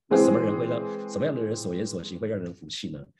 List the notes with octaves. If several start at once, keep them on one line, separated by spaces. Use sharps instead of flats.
E3 G#3 C4 G#4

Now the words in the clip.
那什么人会让什么样的人所言所行会让人服气呢？